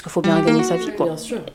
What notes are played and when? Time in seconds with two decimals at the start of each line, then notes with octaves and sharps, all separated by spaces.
0.24 G3
0.36 G4
0.47 A#3
0.59 F#4